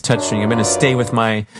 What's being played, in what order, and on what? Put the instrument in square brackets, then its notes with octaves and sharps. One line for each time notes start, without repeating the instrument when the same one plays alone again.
[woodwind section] F#2 [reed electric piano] D4
[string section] F4 B4 D5